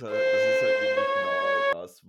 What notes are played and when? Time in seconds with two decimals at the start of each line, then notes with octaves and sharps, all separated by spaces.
0.11 C5
0.97 C#5